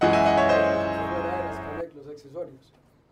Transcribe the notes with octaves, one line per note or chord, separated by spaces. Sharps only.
F#2 E3 G#3 D#5 F#5
E5 G#5
D#5 F#5
C#5 E5
C5 D#5